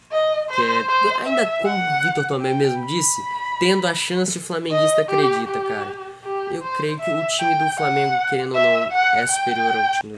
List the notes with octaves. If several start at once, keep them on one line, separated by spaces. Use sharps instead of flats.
D#5
C5
C5
E5
F#5
G5
B5
D#5
G4
G4
G4
C5
E5
G5
F#5
E5
F#5
G5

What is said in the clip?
quer ainda como o Vitor Tomé mesmo disse, tendo a chance, o flamenguista acredita, cara. Eu creio que o time do Flamengo, querendo ou não, é superior ao time do